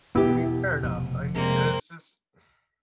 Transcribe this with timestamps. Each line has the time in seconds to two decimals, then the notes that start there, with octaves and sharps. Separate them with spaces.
0.15 E2 B2 B3 E4 G4
0.84 F1 F3
1.35 C3 G#3 A#3 C4 D4